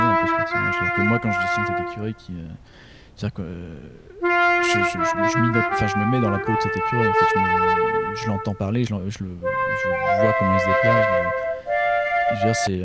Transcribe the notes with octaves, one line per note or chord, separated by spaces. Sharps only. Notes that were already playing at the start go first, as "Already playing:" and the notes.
Already playing: E4
F4
F4
F4
E4
E4
E4
F4
G4
F4
G4
A4
C5
G5
F5
C5 E5
D5 F5
D5 F5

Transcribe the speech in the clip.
est un peu ce personnage. C'est-à-dire que moi, quand je dessine cette écureuil, qui, euh, c'est-à-dire que euh, je, je, je, me- je m'ident- enfin, je me mets dans la peau de cet écureuil. En fait, je me, je l'entends parler, je, je le, je vois comment il se déplace. Je, je veux dire, c'est,